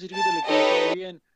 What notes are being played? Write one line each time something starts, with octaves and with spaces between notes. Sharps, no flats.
A5
D#4 G4 A4 B4 C#5 D#5